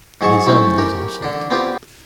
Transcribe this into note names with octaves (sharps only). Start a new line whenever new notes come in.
G#2 F#3 G#4 A5 C#6
A3 C4 C#4 E4
G4 A#4
D3 D4
B3 C4 F4 G4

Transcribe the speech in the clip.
Les âmes des ancêtres.